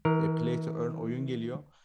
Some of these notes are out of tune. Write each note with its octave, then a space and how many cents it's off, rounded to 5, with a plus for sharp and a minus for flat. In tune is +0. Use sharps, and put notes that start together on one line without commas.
E3 -40 A#4 +0